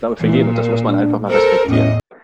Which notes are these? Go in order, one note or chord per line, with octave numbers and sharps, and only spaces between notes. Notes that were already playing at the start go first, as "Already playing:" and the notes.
A#2 E3
A#4
D4
A4 A#4 C5
E2 A2 C#4 D#5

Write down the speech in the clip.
glaube, für jeden. Und das muss man einfach mal respektieren.